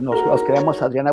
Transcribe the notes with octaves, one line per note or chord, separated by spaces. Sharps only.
F#4 G#4 A#4
D#4
C#5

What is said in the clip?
nos, quedamos Adriana